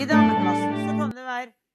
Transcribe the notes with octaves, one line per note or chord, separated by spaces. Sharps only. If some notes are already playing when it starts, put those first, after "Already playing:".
A2 A3 D4 A4
G3 D4 A4
A2 A3 G4